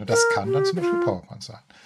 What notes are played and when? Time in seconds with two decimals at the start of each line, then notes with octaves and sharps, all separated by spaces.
0.09 A#4
0.45 G4
0.76 G4
0.81 F4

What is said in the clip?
Und das kann dann zum Beispiel PowerPoint sein.